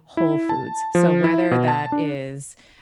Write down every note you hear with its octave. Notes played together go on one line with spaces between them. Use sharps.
E4
A5
F3
E4
B2
A5
D4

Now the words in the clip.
whole foods. So whether that is